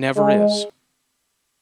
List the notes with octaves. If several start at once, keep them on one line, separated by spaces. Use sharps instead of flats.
G#3